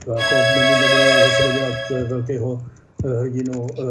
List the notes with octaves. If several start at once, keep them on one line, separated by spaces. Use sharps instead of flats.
C#5 E5 G#6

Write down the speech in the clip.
To jako nebudu, nebudu ze sebe dělat velkého hrdinu